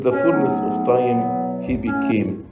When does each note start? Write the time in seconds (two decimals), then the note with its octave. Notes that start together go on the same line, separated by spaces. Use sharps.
0.11 C#4
0.30 G#2 F#3 A3 B3
1.08 E2 B2 F#3
1.85 F#3 A3 C#4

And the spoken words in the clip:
the fullness of time, he became